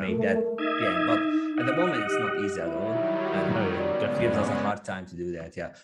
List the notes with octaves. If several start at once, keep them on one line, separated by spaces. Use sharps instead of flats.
A3 A#4
D#4 D#5 E5 G#6
D#5 F#5
G4
D#3 F#3 G3 E4
C#3 G#3 B3 D5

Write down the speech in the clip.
make that game. But at the moment it's not easy at all and No, it definitely gives us a hard time to do that yeah.